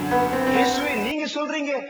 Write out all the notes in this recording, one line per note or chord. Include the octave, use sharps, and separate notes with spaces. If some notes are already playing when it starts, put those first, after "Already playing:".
Already playing: F#2 D3
B3
C4
C4
B3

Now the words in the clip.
இயேசுவே நீங்க சொல்றீங்க